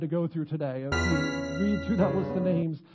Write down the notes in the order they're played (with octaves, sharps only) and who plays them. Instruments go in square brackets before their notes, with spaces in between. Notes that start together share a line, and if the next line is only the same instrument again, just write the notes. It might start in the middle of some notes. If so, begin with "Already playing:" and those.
[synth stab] E2 F6 B6 [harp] E4 F4 B4
[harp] C#4 E4
G2 C#3
B3